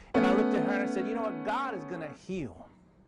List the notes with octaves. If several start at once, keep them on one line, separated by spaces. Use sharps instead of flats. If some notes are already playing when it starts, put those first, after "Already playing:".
A3 B3 C#4